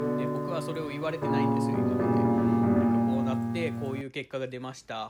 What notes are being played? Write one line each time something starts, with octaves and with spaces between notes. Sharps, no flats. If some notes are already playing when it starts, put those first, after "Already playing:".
Already playing: B2 D3
A#2 C#3
G2 B2
A#2 C#3
A#2
A#2
G2 B2
A#2